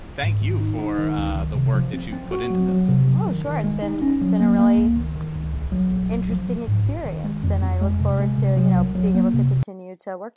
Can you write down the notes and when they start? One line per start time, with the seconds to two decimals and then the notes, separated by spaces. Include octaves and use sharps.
0.23 G#2
0.42 D#3
0.61 D#4
0.79 D#4
0.98 D#3
1.18 C#2
1.36 D#3
1.55 C3
1.74 F3
1.93 C4
2.13 C4
2.31 F#4
2.50 F#3
2.69 F#3
2.88 C3
3.08 F#3
3.27 D#3
3.44 D#3
3.64 G#3
3.82 D#4
4.02 C#4
4.21 F#3
4.40 A#3
4.59 A#3
4.77 C#2
4.96 D#3
5.16 D#3
5.35 C#2
5.53 A#1
5.72 F#3
5.91 A#1
6.11 F#3
6.30 F3
6.49 F3
6.67 G#2
6.86 G#1
7.05 D#3
7.24 G#3
7.43 F2
7.63 F2
7.81 G#3
8.00 C3
8.20 G#3
8.38 C3
8.57 F#3
8.76 C2
8.95 F#3
9.15 A#3
9.33 C3